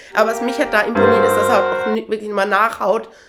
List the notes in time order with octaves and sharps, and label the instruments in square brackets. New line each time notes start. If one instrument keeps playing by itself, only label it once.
[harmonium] A#3 G4 A#4
[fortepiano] G2 [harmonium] F#4 A#4 C5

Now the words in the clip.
Aber was mich halt da imponiert, ist, dass er halt auch nicht wirklich mal nachhaut